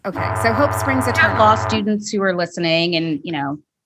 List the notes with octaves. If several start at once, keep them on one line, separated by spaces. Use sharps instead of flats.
F#2 A2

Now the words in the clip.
Okay. So hope springs have eternal. law students who are listening and you know